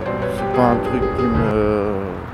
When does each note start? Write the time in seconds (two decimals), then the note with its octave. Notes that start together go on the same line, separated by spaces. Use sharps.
0.01 C#5
0.06 B2 G3 C4 C5 D5
0.22 B4 C#5
0.38 G4
0.54 G#4
0.70 A#2 F#3 B3 D4 G4
0.86 G#4
1.02 G#4
1.18 G#4
1.34 C#3 E3 A3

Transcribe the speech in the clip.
c'est pas un truc qui me.